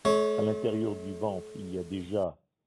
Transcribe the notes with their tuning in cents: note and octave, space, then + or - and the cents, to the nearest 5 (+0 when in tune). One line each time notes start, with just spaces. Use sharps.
A3 -40 C#5 +0